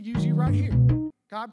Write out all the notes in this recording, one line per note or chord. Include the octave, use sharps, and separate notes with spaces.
D#3 F#3
G2 A#3
C#2 B2
D#4